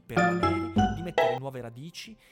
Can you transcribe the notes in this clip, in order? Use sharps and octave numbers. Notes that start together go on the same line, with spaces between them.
F3 F4 D5 D#6 A6
F#2 E4 G#5 E6 C7
G#1 G2 F#5 F#6
A#4 B4 E5 G5 G#5 A#5